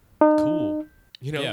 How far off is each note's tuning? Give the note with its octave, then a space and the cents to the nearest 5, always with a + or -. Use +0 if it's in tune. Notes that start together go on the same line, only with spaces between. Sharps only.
D#4 -35